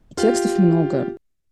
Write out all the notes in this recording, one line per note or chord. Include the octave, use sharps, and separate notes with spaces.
F4 G4